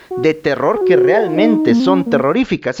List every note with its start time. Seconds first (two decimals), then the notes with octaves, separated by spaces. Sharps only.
0.11 F#4
0.75 G#4
0.81 F#4
1.14 G#4
1.20 F#4
1.28 F4
1.36 D#4
1.70 A#3
1.80 C4
1.88 C#4
2.06 A#3